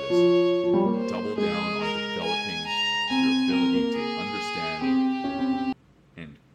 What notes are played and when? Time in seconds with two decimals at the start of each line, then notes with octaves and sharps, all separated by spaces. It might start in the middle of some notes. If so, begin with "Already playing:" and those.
Already playing: C#5
0.10 F3
0.63 F3
0.73 G3
0.85 A#3
0.96 C5
1.37 G#3 G#4
1.81 A#4
2.23 G#5
2.67 A#5
3.10 C4 G#5
3.52 C4 A#4
3.73 A#3
3.95 G#4
4.81 C4 G4
5.24 C#4
5.38 C4
5.53 C4